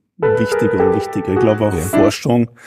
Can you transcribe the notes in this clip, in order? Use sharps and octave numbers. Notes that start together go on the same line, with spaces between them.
A4 B4
G#4 A#4
G4 A4
F#4 G#4
D4 E4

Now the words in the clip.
wichtiger und wichtiger. Ich glaube auch ja. Forschung